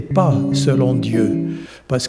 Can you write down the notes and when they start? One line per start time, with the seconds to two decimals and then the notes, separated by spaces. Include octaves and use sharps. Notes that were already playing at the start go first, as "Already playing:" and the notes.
0.11 C#3
0.31 G3 C#4
0.52 C#3
0.72 G3 C#4
0.93 E3
1.13 G3 C#4 E4
1.34 E3